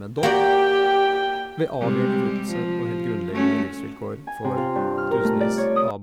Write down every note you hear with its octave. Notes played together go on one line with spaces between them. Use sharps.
A#3 F#4 G4 D5 G5
C3 G3 G#3
F3
A3 C#4 F#4
G#5
C3
F4
G2
F6
A#4
A3
D5
C#5
D#6